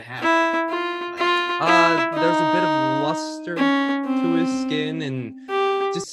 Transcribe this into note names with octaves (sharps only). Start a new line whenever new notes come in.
E4
F4
F4
E4
D#4
C#4
C4
G4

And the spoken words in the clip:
how? Like, Uh, there's a bit of luster to his skin, and just